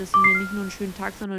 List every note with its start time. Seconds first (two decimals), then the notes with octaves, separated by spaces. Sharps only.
0.14 D6
0.24 C7
0.35 F6